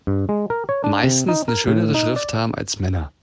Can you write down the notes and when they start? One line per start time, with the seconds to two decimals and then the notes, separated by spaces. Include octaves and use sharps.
0.07 G2
0.29 G#3
0.50 A#4
0.69 C#5
0.84 D4
1.04 C3
1.29 D#4
1.48 A#4
1.67 A2
1.95 D#4
2.16 D5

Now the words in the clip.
meistens eine schönere Schrift haben als Männer?